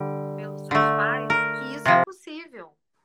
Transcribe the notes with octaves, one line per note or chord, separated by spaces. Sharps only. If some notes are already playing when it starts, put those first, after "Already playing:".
Already playing: D3 G3
D3 A3
A#4
C3 F3